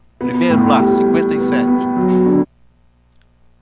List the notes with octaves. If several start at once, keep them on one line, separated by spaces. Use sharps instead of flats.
B3
A2
G3
B3
B3
B3
F#3
D3